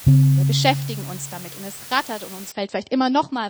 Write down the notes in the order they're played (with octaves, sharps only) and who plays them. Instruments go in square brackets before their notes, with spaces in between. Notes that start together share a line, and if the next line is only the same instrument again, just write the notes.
[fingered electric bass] C#3 C4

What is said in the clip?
Und wir beschäftigen uns damit und es rattert und uns fällt vielleicht immer noch mal